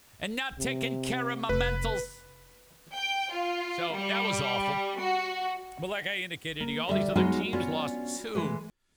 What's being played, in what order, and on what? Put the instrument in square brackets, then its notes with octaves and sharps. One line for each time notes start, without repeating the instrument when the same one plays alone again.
[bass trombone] C3
[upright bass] F1 [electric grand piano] B4
[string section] G5
F4
G3
F#4
[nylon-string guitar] A#3
D2 D3 G3 E5
F#3 G#3 B3 D#4 F4 F#4
B3 C#4 D4 F4 F#4
E3 G#3 A3 B4